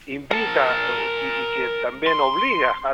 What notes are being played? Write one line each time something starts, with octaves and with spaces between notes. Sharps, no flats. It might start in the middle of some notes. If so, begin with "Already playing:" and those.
A#4 A5
C6